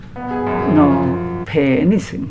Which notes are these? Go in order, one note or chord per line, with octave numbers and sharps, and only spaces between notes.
B3
G#4
F#2
F3
F4
F4